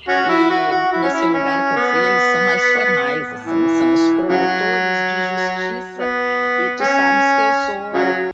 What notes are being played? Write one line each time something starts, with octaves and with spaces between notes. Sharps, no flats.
C#4 F#4
E4
F#4
F#4
E4
C#4
E4
C#4
B3
E3
C#3 F#3
B3
C#4
C#3 F#3